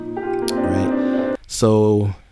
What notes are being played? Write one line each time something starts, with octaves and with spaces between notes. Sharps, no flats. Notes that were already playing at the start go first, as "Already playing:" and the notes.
Already playing: A#2 F3 D#4
G4
F4
A#3
C4
D4
D#4
C4
D4
D4
C4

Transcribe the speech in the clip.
right so